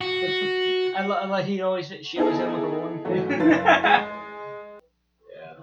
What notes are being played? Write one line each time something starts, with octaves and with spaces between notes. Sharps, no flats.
F#4
B3 D#4 E4 G#4 A4
E3 F#3 A3 F#4
F#1 E4 B4 F5 A6
G#3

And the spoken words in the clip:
But fuck- I, lo- like he always she always hit him with a rolling pin. Yeah.